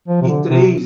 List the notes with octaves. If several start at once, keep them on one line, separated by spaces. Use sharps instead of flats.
F3
C3
D3
C3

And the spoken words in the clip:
e 3.